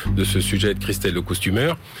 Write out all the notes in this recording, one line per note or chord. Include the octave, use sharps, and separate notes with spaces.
G1 G3